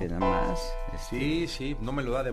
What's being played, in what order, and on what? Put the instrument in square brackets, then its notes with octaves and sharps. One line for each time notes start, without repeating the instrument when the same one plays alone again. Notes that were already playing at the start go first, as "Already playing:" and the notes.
[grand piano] B4 E5 G5 A5 B5 C6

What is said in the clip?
Nada más. este, Sí, sí, no me lo da de